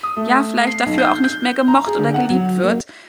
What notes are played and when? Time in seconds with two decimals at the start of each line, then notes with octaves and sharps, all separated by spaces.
0.03 D#6
0.16 A3
0.67 C7
0.86 B1
0.98 G6
1.24 G6
1.68 A#5
1.87 G#4
1.99 D3
2.14 F#5
2.29 F#3
2.63 A#3